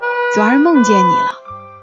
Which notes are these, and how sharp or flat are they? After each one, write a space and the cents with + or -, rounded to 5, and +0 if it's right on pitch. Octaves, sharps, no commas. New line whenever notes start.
B4 -30
B4 +20